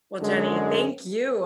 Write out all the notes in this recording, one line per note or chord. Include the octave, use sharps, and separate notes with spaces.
F#2 D3 G#3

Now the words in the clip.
Well, Jenny, thank you.